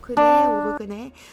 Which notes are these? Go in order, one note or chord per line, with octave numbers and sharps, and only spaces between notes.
D4